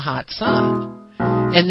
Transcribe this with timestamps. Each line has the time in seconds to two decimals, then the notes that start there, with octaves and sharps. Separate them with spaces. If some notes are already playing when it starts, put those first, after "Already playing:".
0.45 B2 G#3 E4
1.20 B1 B2 G#3